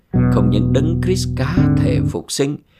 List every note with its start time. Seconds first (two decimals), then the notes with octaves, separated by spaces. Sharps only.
0.14 E1 B2 F#3
1.57 D#1 G#2 D3 C4